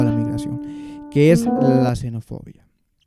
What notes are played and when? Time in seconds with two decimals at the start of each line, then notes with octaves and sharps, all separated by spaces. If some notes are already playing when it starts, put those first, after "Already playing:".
Already playing: D4
1.29 A#3
1.46 B3
1.56 C4
1.63 B3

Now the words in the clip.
a la migración, que es la xenofobia.